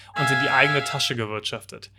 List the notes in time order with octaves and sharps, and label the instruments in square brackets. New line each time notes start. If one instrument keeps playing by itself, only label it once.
[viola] E5 F5 [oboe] G#5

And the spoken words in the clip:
und in die eigene Tasche gewirtschaftet.